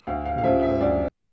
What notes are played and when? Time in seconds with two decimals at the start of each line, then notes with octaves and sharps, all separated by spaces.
0.07 D2 F5
0.25 F5
0.38 F5
0.43 C#3 F3 E5
0.62 E5
0.81 D2 D5